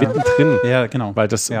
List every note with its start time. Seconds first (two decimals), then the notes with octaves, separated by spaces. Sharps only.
0.03 C#5
0.08 C5
0.13 A4
0.19 F#5
0.24 B4